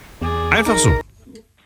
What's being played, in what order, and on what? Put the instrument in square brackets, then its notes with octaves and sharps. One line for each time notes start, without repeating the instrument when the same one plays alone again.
[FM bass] E2 [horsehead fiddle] G#4 D5
[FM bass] D#4 [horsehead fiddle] A#4